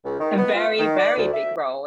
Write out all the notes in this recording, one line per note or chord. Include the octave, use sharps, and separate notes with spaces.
C#2
D#3
B3
F4
D#3
D5
D2
E5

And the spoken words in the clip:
A very, very big role.